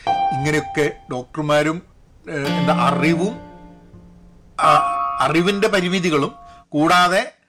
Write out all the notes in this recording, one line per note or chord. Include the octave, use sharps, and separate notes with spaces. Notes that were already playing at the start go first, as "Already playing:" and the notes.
G5
F3 D4
F5 C#6 D#6 E6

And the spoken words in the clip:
ഇങ്ങനെയൊക്കെ ഡോക്ടർമാരും എന്താ അറിവും അറിവിന്റെ പരിമിതികളും കൂടാതെ